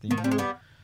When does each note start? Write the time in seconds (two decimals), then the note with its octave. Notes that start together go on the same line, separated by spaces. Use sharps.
0.08 D#3 B3
0.18 F3
0.24 G3 C4
0.31 G#3
0.38 G3 B3